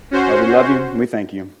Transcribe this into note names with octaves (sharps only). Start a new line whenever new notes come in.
C#4 F#4 C5